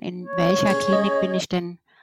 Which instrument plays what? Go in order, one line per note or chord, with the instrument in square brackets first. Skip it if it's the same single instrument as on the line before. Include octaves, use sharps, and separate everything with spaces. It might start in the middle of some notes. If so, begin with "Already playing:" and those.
[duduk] C#5
[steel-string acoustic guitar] C#4 G#4
[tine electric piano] D#5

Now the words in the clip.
in welcher Klinik bin ich denn